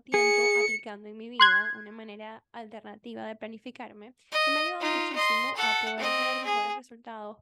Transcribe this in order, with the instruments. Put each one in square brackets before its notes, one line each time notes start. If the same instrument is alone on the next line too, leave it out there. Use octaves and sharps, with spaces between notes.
[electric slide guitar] G#4 [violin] C#7
[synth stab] C6 F#6 G#6
[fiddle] D#5
D#4 F4
D#5 C6
A4 F#5
C4 D#5
G#4